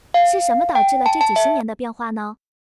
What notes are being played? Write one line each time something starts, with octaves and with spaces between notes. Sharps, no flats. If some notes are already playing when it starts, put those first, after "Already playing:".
F5
G5
A5
A5
E5